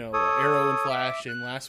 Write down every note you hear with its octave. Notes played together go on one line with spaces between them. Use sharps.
A4 C#5 D#6
E5 D6
F#6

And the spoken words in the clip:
know, Arrow and Flash, and last